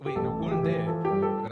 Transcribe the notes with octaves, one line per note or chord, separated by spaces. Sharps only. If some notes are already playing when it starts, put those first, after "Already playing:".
G4
A1 A4
E3
G4
E3
F3 A4
G4
G2
A4